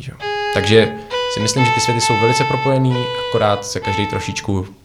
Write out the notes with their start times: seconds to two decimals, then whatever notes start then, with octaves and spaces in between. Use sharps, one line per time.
0.21 G#4
1.11 B4
1.57 A4
2.01 A4
2.91 B4
3.82 A4